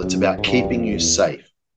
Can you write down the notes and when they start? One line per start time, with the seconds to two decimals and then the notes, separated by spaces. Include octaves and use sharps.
0.03 F#2
0.38 G#2
0.47 G2
0.64 F#2
0.70 F2
0.92 E2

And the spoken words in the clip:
It's about keeping you safe.